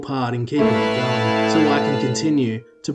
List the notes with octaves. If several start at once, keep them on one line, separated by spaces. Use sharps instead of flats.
A2 A3 A#3 C#4 E4 B4 F5 A5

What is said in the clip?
part in keeping it going so I can continue to